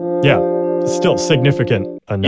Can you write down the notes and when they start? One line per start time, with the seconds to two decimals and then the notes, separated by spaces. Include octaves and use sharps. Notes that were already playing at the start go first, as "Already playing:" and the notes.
Already playing: F3 D4
0.24 G4 D5 F5
0.63 D4
1.02 G4 D5 F5
1.41 D4
1.80 G4 D5